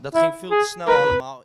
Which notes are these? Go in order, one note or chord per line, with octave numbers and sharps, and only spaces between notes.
E4
G#4
A#4 B4